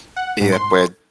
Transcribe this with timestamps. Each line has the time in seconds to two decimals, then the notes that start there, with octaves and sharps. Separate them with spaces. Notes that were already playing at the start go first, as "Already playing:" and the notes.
0.16 F#5
0.41 G#2
0.52 C6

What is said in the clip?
Y después